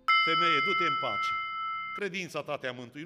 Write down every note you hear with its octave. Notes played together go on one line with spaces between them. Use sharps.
E6 C7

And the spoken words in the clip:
Femeie, du-te în pace. Credința ta te-a mântuit.